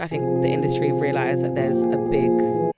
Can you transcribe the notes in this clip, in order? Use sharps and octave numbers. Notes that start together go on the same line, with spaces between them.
C3 F3 G#4
G#4
C3 F3
C3 F3
A#2 F3 G4
G#4
A#2 F3 G#4
E3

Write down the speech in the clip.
I think the industry realised that there's a big